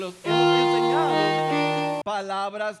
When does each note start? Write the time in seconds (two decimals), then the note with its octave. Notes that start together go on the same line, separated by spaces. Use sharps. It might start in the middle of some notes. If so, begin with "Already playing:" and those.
0.26 D#3 F4
1.10 D#4
1.50 D4